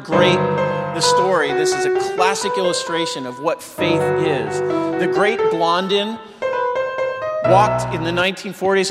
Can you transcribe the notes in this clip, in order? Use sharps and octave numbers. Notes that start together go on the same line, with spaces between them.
G1 G2 D#3 F#3 C5
C5
B4
F#4
F#4
G4
A4
B4
C5
B4
G1 G2 D#3 F#3 D#4
F#4
G4
F#4
E4
F#4
G4
A4
C5
B4
C5
C5
D#5
B1 B2 F#3 E5
E5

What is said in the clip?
great the story. This is a classic illustration of what faith is. The great Blondin walked in the 1940s